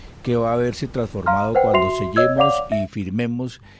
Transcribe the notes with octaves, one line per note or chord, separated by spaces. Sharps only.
F5 A#5 C6 F6
B4 C5 F#5 G5
F#4 E5 C6 C7 F7
C#5 D#5 E6 G#6
C#5 D5 F5 F#5 D6 F7
E5